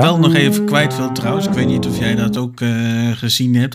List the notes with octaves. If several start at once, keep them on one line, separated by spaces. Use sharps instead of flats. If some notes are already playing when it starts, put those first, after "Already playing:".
E3
G#3
C3
G3
F#1
C#2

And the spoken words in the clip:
wel nog even kwijt wil trouwens. Ik weet niet of jij dat ook eh, gezien hebt.